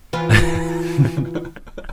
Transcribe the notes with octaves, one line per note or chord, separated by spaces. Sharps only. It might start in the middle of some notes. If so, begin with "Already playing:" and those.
E3 F4 B4